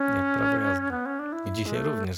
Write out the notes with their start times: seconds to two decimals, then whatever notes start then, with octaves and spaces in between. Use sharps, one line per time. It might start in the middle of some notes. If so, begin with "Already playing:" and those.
Already playing: C#4
0.91 B3
1.06 C#4
1.19 D4
1.32 E4
1.66 G#3
1.75 A3